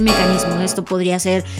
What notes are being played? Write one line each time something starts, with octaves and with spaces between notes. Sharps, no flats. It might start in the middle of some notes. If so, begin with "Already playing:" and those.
B1 A2 C#3 G3 G#4 C#6